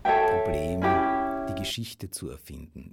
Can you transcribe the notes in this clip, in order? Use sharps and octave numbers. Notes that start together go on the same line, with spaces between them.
A4 C#5 E5 G5
C#4 E4 G4